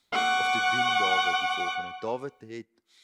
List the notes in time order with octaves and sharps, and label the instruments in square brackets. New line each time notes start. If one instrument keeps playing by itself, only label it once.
[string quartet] F#5 C#6 D6